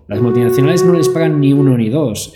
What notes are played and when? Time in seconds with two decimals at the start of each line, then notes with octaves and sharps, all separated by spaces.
0.13 F#4
1.56 F#4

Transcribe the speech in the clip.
Las multinacionales no les pagan ni uno ni dos.